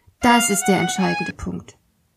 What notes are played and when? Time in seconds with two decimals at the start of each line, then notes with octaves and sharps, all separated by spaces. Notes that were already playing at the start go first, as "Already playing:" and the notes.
0.24 F5
0.62 F#5
1.00 G#5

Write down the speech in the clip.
Das ist der entscheidende Punkt.